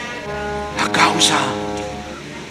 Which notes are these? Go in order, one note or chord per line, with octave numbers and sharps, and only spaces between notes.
G#3
G#2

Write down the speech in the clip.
a causa